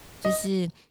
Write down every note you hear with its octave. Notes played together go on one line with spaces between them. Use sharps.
D#5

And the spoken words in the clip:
就是